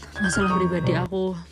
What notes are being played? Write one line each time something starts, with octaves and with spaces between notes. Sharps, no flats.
G#6
G6
F6
D#6
F2 A#5 C#6
C3 G3 C4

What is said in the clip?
masalah pribadi aku